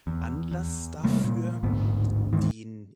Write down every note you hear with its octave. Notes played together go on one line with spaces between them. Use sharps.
E2
E2
C3 G3 A3 A#3
A#2
A1 D2 G#2 B3
G#2 D#3 E3